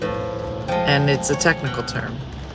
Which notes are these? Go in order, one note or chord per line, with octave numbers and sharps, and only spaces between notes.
A2 F3 B4 C5
F3 G#3 G5 A5
C#5
B2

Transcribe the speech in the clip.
And it's a technical term